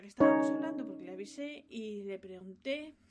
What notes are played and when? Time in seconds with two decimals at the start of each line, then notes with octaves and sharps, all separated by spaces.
0.20 C#4 D#4 C#5